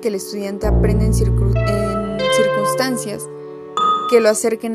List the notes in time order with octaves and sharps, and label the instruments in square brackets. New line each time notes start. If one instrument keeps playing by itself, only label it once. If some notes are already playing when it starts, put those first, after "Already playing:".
[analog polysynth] A#1
E5
C5
[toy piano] D#6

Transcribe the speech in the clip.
que el estudiante aprenda en, en circunstancias que lo acerquen